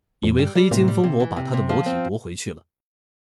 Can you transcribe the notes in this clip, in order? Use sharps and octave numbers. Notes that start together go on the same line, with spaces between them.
E2
F2
G2 G3
G3
A2 C3
G3
C3
E3
C3
C3
G2 F3
C4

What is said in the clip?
以为黑金风魔把他的魔体夺回去了。